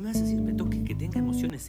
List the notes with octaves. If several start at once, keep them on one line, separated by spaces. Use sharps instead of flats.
G#1 A3
G2
G#1
G#1
G#1 B3